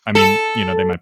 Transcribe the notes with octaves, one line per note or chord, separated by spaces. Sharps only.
A4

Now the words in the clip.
I mean, you know, they might